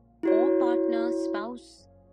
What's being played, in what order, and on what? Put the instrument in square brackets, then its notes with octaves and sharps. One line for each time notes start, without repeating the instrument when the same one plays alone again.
[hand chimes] E4 F#4 C#5